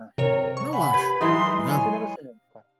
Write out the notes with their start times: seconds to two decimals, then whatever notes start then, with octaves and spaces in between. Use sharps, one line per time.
0.18 C3 A#4 C#5
0.57 C#6
0.73 F#5 G#5 B5
0.94 G4 B4 G#6
1.21 E3 F#3 G#3 D#4 C6
1.67 C#5 G#5